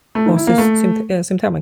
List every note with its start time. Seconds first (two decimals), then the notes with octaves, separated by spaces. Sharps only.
0.15 A3
0.26 D#3
0.37 E4
0.47 A#3
0.58 A3